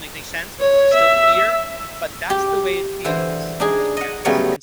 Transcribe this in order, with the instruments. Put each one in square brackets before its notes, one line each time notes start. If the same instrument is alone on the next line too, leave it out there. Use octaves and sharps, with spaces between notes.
[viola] C#5
E5
[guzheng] G4
D3 E3 C5
D4 D#4 G#4
D#5 F#5
C#3 F#3 G3 A3 B3 C#4